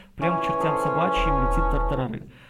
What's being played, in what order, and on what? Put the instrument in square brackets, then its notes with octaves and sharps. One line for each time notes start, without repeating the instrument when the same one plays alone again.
[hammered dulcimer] E3 [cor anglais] C#4
[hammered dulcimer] G#4 A4 C5
[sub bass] D#1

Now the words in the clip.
прям к чертям собачьим летит тартарары.